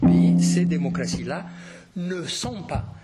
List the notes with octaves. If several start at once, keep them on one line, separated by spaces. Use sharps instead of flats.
F3 C4 D4